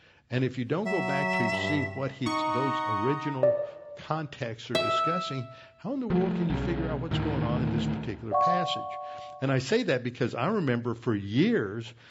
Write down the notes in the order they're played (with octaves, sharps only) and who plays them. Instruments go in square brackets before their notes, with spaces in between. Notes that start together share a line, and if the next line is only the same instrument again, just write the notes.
[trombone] F#3 [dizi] E5
[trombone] G2
[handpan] D#4 [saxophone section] D#5 F#5 [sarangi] A#5 [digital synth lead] C#6
[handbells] D5
[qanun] E5
[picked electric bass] F3 G3 A3
B1 C#3
D2 A2 D#3
[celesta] D5 F5 F#5 C#6